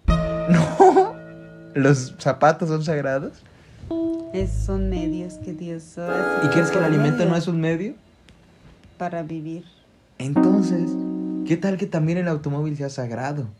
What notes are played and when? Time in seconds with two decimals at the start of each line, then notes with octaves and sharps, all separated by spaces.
0.08 A2 E3 D#5
3.91 E4
4.40 G#1
4.97 D#4
6.08 E2 D3 C#4 G#4 G#5 F6
10.36 F#3 C4 D#4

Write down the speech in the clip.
No. ¿Los zapatos son sagrados? Es, son medios que Dios ahora sí ¿Y crees que el alimento no es un medio? Para vivir. Entonces, ¿qué tal que también el automóvil sea sagrado?